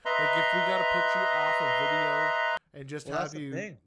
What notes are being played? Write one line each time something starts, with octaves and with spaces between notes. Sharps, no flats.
B4 D#5 E5 A#5 C6